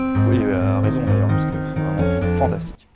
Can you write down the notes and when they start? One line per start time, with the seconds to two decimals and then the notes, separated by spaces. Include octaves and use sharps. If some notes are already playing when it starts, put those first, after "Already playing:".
Already playing: C4
0.15 G#2
0.37 G#2
0.60 G#2
0.84 D#3
1.07 G#2
1.29 D#3
1.52 D#3
1.76 D#3
1.98 F2 C#4
2.21 F2 D4
2.45 E3